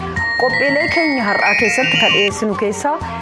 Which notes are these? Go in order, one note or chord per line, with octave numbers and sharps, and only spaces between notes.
A#6
B6
C7
C#7
A#6
D7
D#7
E7
F7
F#7
F7